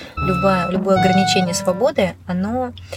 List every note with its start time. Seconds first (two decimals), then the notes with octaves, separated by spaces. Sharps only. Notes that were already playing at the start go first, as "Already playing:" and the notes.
0.17 D#2 C#3 E6
0.75 F#3 G#3
0.96 A2 D#3 F#3 F#5
1.46 G3